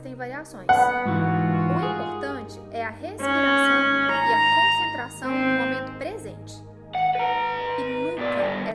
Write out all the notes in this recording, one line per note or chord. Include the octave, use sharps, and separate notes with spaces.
B3 F#5 B5
G#2 E3 F4 F#4
G#4
C#4
A#5
C4
F#5
B4 A#5
B2 D5
D3 G3